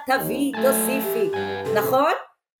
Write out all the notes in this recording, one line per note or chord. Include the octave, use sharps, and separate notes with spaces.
D#2
A#2 F#3 A3 E5 G#5 A5
G4
G2 F#5 G#5
C3 A4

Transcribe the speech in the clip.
תביאי, תוסיפי, נכון?